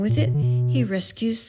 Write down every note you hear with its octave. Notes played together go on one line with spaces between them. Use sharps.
A#2
A2
B2
D3
B2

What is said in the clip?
with it, he rescues